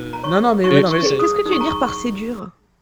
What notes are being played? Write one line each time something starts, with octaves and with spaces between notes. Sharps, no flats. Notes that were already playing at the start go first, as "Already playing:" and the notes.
Already playing: D#4
A#5
C#5 C#6
D#4 C#6
C#6
G#4
D#6
D#4 D#6
C#6
A#5
C#6
C#6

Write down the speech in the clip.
non non mais, ouais, Et- non, mais Qu'est-ce que tu veux dire par c'est dur?